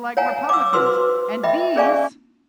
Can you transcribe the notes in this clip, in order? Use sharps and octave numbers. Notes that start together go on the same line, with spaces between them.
C#5 F5 F#5 G#5 A#5
D6 E6
F#4 B4 C5 C6 E6
D#5 E5 G5 B5
C#4 G#4 D5 F5 G#5 C#6